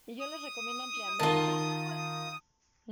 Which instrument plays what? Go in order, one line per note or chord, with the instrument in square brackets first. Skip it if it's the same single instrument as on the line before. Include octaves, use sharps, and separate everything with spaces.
[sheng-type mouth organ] D#6
[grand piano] D#3 A#4 [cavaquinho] F4 A5